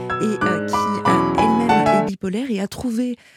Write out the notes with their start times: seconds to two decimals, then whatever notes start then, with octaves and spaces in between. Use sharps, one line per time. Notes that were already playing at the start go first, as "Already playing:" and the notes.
Already playing: B2 F#3 B3
0.10 E6 G#6
0.41 G#2 G#3 D4 D6 F#6
0.73 B5 D6
1.05 E2 B2 F#3 C#4 E4 B5 D6
1.38 G#5 B5
1.69 D3 A3 D4 F#5 A5
1.86 E5 G#5